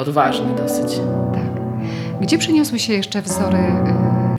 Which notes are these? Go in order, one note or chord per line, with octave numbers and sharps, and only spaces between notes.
D4
B3
A3
B3
D4
B3
B2
F#2
A2
A2
B2
A2
E3
A2
F#2
A2
A2
B2
A2
B2
A2